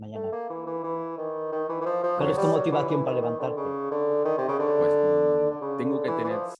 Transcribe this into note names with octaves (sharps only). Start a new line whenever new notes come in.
A3
A#3
E3
E3
E3
D#3
D#3
E3
E3
F3
F3
F#3
G3
F#3
E3
E3
D#3
D#3
D3
C#3
D3
D#3
C3
C#3
D3
D3
C#3
D3
E3
E3
F3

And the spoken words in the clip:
mañanas? ¿Cuál es tu pues motivación para levantarte? Pues mm, tengo que tener